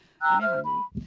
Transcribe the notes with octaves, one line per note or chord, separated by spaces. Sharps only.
G5 A#5 E6 F#6
C5 E5 F6
B5